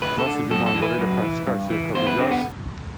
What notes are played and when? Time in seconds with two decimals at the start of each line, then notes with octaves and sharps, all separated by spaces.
0.02 D2 B4
0.19 A4
0.26 D3
0.51 F#2 A4
0.66 A4
0.75 E3
0.82 B4
0.98 F#2
1.23 E3
1.47 G2
1.70 E3
1.95 E2 C5
2.06 B4
2.18 D3 C4
2.31 B3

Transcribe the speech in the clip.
nasıl bir manzarayla karşı karşıya kalacağız?